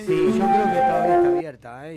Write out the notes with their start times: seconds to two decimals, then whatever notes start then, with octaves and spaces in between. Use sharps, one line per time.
0.08 F#4
0.26 A3
0.41 G5
0.74 C5
0.92 F5
1.07 F4